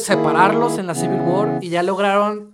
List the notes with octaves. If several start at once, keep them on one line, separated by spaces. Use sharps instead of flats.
D#3 A#3 E4 G#4
C#3 E3 B3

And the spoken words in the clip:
separarlos en la Civil War y ya lograron